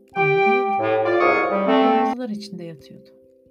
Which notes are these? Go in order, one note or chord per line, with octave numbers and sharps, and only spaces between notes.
G4 G5
A2
F4 D5
C2 G#2 C#5 F5 C#6 D#6
G3
A3 C4